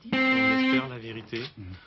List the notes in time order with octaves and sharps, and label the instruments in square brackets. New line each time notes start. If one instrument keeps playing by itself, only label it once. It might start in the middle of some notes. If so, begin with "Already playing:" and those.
[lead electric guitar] C4